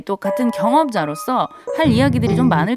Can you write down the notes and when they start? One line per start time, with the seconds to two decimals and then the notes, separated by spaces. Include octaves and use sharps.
0.24 D5 G#5 B5
0.97 D#6
1.67 B4 C#5
1.84 F2 A2 C#3 E3
2.27 E3 G4